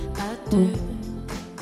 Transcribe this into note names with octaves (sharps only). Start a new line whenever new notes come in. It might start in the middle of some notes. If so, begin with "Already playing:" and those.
G#3
F#3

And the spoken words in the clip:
à deux.